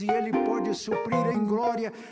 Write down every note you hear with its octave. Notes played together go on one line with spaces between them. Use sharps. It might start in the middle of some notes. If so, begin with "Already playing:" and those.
G#4 F#5
C4 D4 F4 G4 A4 A#4
G#4 A#4 C#5 D5 A#5
E3 B4 C5 F5 C6
G#3
A#4 F5